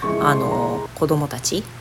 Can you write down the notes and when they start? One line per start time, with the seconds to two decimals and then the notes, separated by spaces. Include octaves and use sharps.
0.02 C#3 F3 G#3 C#4 E4 C#6
0.27 C6
0.51 A#5